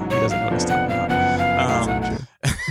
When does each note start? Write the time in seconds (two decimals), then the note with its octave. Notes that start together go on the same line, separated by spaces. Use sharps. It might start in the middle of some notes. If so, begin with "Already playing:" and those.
Already playing: A1 G#2 F#3
0.11 C#5
0.30 F5
0.50 F1 F2 F3 B3 D4
0.70 F#5
0.89 F5
1.09 F#1 F#2 F3 B3 F#5
1.38 F5
1.67 B1 A2 F#3 A3 F5
1.87 F#5
2.02 F#5